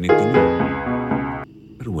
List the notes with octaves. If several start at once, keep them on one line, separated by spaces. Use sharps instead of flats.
D#3 F4 G#4
F2 G#4 B4
C#2
B2
C#2